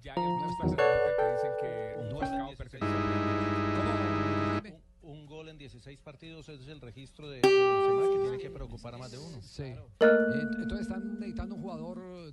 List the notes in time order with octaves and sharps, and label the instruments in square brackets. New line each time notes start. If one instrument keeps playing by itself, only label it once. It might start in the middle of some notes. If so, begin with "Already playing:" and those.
[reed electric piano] F3 [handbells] A#5
[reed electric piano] E2 D#3 F#3
[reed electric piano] A4 C#5 F#5 [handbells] B4 D5 F#6
[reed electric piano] A4 G5
C#4 G5
[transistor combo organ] G2 G#3 D#4 E4
[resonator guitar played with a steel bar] G4
[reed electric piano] A3 A#3 F#6 [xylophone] A#4 D#5 F6